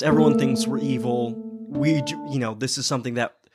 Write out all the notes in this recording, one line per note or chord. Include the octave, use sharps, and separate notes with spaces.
A3 A#3 A4
D4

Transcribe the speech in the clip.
Everyone thinks we're evil. We, you know, this is something that